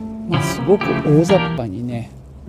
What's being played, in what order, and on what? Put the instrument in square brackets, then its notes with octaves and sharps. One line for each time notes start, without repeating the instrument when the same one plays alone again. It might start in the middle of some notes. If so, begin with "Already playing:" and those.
Already playing: [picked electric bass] A3
[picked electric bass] D3 [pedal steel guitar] F3 C#4 E4 G4
[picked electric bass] A#3
A3
[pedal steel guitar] C#3 F3 A3 E4 G4
[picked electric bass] F3
[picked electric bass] E3 [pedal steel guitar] A#3 D4 G4 A#4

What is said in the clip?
まあ、すごく大雑把にね、